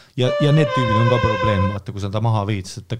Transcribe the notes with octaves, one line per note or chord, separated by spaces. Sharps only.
D5
C5